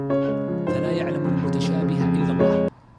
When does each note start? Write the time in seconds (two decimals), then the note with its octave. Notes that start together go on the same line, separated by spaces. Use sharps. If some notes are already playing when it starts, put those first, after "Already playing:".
Already playing: C#3
0.10 C#4 C#5
0.28 G#3
0.48 F3
0.67 G#2 C5
0.86 F3
1.05 C#4
1.25 F2
1.44 C#3
1.63 F2
1.82 C#3
2.01 F2
2.20 F2
2.39 G#3 C#5